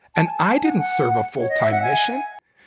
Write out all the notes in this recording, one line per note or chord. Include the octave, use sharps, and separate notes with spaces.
A5
G#5
A5
G#5
F#5
F#5
C#5
D#5
E5
F#5
G#5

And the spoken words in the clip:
and I didn't serve a full time mission.